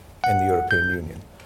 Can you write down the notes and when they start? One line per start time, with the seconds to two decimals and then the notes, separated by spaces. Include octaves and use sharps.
0.24 F#5
0.71 G6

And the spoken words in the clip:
in the European Union.